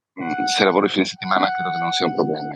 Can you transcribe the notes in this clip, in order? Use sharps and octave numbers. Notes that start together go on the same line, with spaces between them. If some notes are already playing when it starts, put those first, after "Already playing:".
F#5
F#5
F#5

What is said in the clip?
se lavoro il fine settimana credo che non sia un problema.